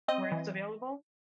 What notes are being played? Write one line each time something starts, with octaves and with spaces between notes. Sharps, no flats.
C4 D#5
E3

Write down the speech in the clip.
where it's available.